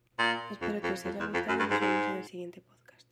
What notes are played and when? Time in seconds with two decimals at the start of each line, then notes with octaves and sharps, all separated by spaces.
0.19 A#2
0.61 F2
0.83 F2
1.05 F2
1.20 E2
1.34 F2
1.48 F#2
1.59 G2
1.71 G#2
1.81 G#2